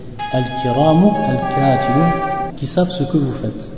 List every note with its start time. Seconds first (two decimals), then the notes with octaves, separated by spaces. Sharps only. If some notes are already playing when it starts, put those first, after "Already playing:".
0.19 G#5
1.13 C#5 G#5
1.43 G4